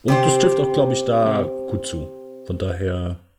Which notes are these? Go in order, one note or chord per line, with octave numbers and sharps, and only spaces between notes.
C3 G4 C5